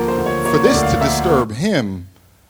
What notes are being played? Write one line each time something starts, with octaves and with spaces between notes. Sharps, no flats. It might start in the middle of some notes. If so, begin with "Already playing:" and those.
Already playing: D2 F3 A#3 A#4
C5
D2
C#5
A#3 C#5
D5
D2
F5
A#3 E5
A#3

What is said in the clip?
for this to disturb him